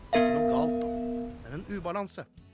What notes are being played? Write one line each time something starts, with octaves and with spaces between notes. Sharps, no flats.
B3 A#4 E5 F5